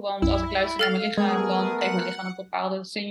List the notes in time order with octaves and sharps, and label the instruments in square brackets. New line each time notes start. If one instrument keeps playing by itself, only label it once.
[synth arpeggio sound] B1 F#2 [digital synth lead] E4
[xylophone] A4 F6 A6 [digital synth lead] F5
[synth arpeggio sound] G#3 [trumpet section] A3 B3 A#4 [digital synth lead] G#4
[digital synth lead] F#5